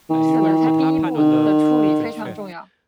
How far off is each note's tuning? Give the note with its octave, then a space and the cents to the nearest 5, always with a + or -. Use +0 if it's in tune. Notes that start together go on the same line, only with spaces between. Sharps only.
D#3 +45
D#3 -30